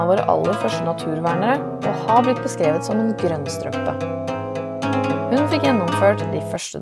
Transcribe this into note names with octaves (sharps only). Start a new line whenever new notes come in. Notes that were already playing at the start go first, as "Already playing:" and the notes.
Already playing: A2 F4
E3
A2 F4
E4
D#4
E3 E4
E2
C3 D#3 F#3
E2
C3 D#3 F#3
A#2 D#4
D4
D#4
F3
A#2 C#4
F3
G2
E3
G2 C4
E3
G#2 C4
E3
G#2 C#4
C4
C#4
E3
G#2 D#4
E4
E3 D#4
G#2 D4 D#4
E3